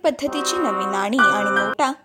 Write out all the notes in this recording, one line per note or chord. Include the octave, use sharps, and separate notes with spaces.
G3 C4 D#4 F#4
D3 G3 C4 D6 F#6
G6